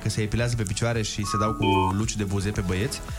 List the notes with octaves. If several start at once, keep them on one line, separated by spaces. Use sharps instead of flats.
C#6 D#6
D4
F#4 A5 D7 D#7 F#7 G7
A#5 C6